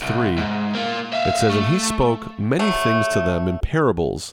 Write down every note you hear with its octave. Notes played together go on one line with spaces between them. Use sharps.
C2
G#2
A#3 F4
E5 F5
A3
F#3 A3